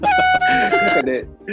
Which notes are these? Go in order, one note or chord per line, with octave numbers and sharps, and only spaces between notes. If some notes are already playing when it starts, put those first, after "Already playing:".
G#5
F#5
F#5
F5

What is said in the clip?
なんかね